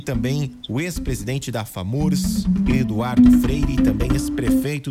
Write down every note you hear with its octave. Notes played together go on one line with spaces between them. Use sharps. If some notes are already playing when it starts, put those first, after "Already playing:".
B3
C4
D4
D4
F#3
A3
G3
F#3
G3
B3
A3
B3
E4
D4
D4
E4
E4
C4
D4
E4
D4
C4